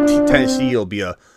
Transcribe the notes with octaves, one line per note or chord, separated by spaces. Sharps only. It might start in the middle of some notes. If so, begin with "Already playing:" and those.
Already playing: D4 F4
C4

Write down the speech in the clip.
T- Tennessee will be a,